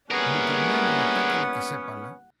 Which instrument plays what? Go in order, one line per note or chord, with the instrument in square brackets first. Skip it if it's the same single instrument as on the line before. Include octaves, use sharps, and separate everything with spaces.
[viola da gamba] G3 A#3 E4 [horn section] B3 C#4 [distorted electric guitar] G#4 A#4 [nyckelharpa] F#5